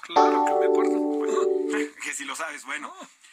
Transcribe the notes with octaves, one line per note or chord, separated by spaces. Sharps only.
D4 F#4 G4 A4